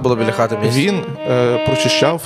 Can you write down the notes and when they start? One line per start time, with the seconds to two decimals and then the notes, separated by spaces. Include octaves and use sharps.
0.17 G3
0.51 G#3
0.84 A#3
1.18 D#4
1.52 D#4